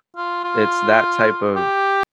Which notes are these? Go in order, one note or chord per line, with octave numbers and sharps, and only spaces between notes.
F4
F4
G4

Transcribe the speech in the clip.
it's that type of